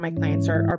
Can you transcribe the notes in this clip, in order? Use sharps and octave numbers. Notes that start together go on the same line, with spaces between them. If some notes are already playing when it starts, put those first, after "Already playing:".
Already playing: E3
G#2 C#4
E3 E4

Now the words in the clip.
my clients are are